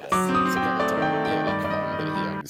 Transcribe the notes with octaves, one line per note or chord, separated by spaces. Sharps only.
F#3 D6
C4
D#6
C4
G5
C4
A3 D5
D#3
G5
A3
G5
D#3
G2 D5
G2 D5
D#5
G3
D#5
D#3
G3